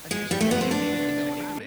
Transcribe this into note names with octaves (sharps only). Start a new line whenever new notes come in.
G#3
G3
A3
B3
C4
D4